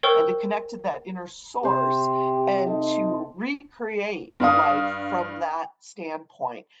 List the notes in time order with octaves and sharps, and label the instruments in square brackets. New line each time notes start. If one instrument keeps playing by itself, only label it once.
[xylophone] A#4 C5 C#5 G5 C#6 E6
[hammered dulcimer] C3 C5 [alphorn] G4
[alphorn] D#4 [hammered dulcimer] A4
[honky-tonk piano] G2 F5 D#6